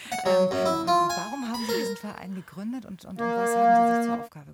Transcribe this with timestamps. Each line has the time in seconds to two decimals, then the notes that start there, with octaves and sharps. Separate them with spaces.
0.12 F#5
0.26 F#3
0.51 F#2
0.66 E4
0.88 F4
1.10 G#5
1.54 B5
1.69 A#4
3.19 A#3